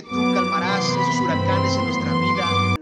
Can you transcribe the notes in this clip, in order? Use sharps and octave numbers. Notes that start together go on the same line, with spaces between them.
F#2 F#3 B3 D6
C3 E3 B3 C6
B5
G2 E3 A3 C4 B5
C6
F#2 E3 B3
C6
G2 F#3 B3 D6